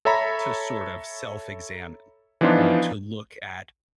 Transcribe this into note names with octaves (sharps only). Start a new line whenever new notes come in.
A4 C#5 E5 A#5 B5
E3 F3 B3 D4 D#4 F4